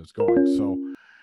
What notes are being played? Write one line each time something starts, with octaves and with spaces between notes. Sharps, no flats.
A#4
F4
C#4